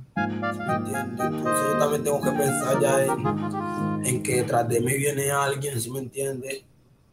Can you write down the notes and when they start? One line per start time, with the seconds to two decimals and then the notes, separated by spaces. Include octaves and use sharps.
0.17 G#2 F3 A#3 F5 G#5
0.42 D5 F5
0.60 F5
0.68 G#2 F3 A#3 D#5 G5
0.94 F5 G#5
1.19 D#3 A#3 D#4 G4 D#5 G5
1.45 C5 D#5
1.70 D#3 A#3 D#4 G4
2.22 D3 F3 A#3 F4 G#5
2.35 G5
2.48 F5
2.61 D#5
2.73 D3 F3 A#3 F4 A#4 D5
2.86 A#4
2.91 G#4 C5
3.08 G4 A#4
3.24 G#2 D#3 G#3 F4 G#4
3.42 F4
3.53 G4
3.59 F4
3.77 G#2 D#3 G#3
4.28 D#3 G#3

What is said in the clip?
¿Me entiende? Entonces yo también tengo que pensar ya en, en que detrás de mí viene alguien, ¿sí me entiende?